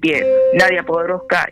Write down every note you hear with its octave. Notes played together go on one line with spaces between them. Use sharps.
C4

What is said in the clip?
pie Nadia Podoroska